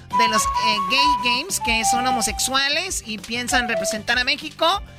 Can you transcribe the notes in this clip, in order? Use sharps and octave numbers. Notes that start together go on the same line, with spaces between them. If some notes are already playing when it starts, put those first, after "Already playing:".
B5
C#6
B5
C#6
B5
B5
A5
G5
F#5
E5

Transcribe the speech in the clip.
de los eh, Gay Games, que son homosexuales y piensan representar a México.